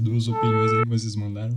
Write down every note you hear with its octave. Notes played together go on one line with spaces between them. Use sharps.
A4